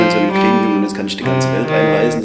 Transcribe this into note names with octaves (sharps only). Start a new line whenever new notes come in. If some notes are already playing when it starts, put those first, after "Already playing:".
Already playing: F3
G3
C3
D#3